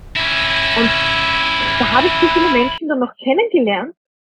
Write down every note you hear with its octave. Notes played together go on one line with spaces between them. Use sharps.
C#4 E4